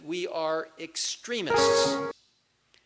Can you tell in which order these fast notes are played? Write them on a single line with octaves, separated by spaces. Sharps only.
A#4 G#4 C#4